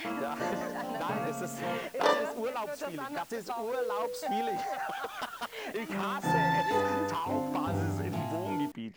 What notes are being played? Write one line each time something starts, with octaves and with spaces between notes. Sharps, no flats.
A#3 C#4 E4
F3 G#3 D4
C4
C#3 A3 A#3
F3 A#3
C#3 A3 D5
B4
G5
G3
E2 C#3 F3 A5
G2 G#4 B4
D3 C4 D4 F4
E2 G2 A#2 F#3 G3 C#4
A2 F4 G#5
D4 A#4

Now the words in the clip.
Ja. Nein, das ist, das ist Urlaubsfeeling. Das ist. Urlaubsfeeling. Ich hasse es. Tauchbasis im Wohngebiet.